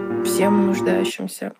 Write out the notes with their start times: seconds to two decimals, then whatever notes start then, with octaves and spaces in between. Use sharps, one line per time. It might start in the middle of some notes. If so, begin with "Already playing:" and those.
Already playing: A#2 G3 F6
0.10 A#2
0.26 G3
0.41 A#2 A#5
0.58 G3
0.73 A#2
0.90 G3